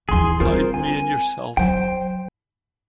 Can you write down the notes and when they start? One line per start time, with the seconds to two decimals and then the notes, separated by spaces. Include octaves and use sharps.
0.09 D#2 E3 G#4 C6
0.40 G3 C4 F4 A#4 C5
0.74 G#5
1.57 F#3 C5 G5